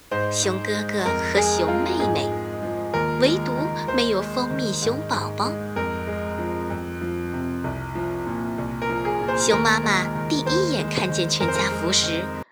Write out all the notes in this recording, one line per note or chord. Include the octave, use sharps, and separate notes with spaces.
G#2 C5
G#2
G#3
F2 A#4
G#3 G#4
F3 F4
G#2 G#4
G#3
F3
D#2 A#4
G#3
D#3
D#2 C5
G#3
D#3
G#2
G#2
G#3
F2 A#4
G#3
F3
F2
F3
C3
C2
F3
A#2
C2
A#4
F3
G#4
A#2
C5
D#2 A#4
G#3
D#3
D#2 C5
G#3
D#3
F2 A#4
C5
A#4
G#3
D#3